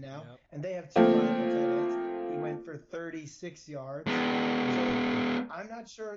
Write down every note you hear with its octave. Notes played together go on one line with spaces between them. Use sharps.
F3 A3 A#3 C4 F4
G#3 B3